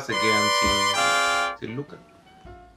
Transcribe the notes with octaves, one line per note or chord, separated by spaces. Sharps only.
B4 D5 C6
C4 F4 G#4 D5 F5 G5